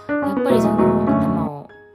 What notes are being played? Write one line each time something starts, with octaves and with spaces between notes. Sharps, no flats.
D4
C#4
B3
E2 B2 F#3 A3
G#3
E2 B2 F#3 A3
F#2 D3 A3 C#4